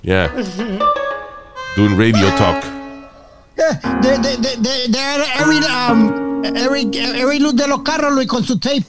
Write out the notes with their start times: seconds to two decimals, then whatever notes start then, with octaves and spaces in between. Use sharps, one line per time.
0.25 B3
0.59 B3
0.80 D5
0.96 C#5
1.11 G#3
1.56 C5
2.21 A3 C#4 E5
3.84 D#1 D#2 C4
5.39 D#3 F#6
5.88 A#3 C#4 A#4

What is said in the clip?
Yeah. Doing radio talk. Yeah, De, de, de, de, de every, um, every, every luz de los carros, Luis, con su tape.